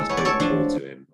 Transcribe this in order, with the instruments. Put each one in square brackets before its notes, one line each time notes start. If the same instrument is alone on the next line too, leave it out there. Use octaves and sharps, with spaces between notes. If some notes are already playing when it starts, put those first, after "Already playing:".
Already playing: [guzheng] A2 G#3 A4
B3 C#5
D5
A4 C#5
F3 D4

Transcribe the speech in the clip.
us booting the ball to him.